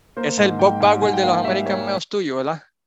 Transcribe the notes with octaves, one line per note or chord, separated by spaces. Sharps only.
A#3 C5
G#2
G#2 G5
G#2
G#2 G#5
G5
A#3 F5
G3 E5
A#3 C#5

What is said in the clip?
es el Bob Bauer de los American Males tuyo, ¿verdad?